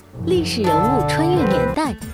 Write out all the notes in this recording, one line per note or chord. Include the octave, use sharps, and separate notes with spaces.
F#1 F3
B1 D3 D4 A4
C#2 E3 C4 B4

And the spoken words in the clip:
历史人物穿越年代，